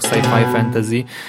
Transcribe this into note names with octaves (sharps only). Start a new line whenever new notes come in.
B2
C#3
B2